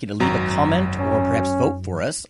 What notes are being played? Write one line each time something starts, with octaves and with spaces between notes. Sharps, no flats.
G#1 F#2 F#3 A#5
C#4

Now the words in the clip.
you to leave a comment or perhaps vote for us